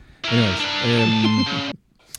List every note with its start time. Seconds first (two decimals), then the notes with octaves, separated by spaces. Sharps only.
0.25 E4 A#4
0.60 D4 B4
0.95 C2 A5
1.25 C6
1.47 C#3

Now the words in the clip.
anyways. Um,